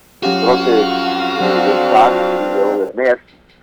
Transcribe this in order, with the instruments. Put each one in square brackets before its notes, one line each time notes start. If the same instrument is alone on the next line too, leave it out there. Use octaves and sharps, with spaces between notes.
[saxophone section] F2 F5 [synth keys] F#3 C#4 G4 [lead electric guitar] F#4
[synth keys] F#3 [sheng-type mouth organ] C4 D4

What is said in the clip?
el brote del SARS y luego del MERS,